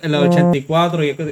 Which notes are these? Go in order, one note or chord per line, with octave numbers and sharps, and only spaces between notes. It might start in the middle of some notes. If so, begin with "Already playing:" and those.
F3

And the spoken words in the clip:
en la 84 y